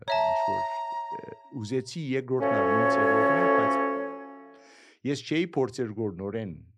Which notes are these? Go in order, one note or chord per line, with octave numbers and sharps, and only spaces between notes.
C#5 E5 A5 A#5
F3 A3 C#4 F#4 A4 C#5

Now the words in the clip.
ինչ որ ուզեցի երկրորդն ար նույն ձևովն էլ բայց ես չէի փորձեր գոր նորեն